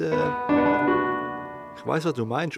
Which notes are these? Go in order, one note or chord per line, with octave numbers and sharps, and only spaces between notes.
B3
D4
B3
D4
F#4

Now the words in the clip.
Äh, ich weiß, was du meinst.